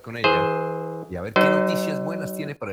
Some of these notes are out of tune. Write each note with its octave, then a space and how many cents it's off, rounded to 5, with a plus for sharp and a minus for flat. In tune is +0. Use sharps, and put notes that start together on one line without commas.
E3 -25 G#4 +0 C5 +0
F#3 +40 D#4 +0 C5 -35